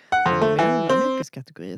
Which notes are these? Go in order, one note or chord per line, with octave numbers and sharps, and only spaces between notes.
F#5
F2
A3
E3
C4